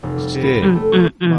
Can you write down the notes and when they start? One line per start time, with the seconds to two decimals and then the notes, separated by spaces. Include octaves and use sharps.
0.03 F1
0.17 G3
0.43 B5
0.75 A3
0.92 C#6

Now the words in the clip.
して、うんうんうん。